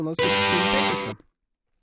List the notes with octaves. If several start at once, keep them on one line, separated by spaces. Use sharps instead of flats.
G4 B4